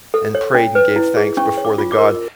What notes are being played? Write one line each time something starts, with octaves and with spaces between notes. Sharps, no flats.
A4
C#5
C#4
B4
E4
G#4
C#4 C#6
C#5
D6
F4
D6
A#4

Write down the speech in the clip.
and prayed and gave thanks before the God